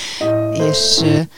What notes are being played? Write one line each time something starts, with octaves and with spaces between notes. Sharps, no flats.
A2 D#5
A3 C5
A2